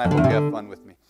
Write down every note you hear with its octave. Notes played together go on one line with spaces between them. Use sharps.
F2
D3
E2
C3
D3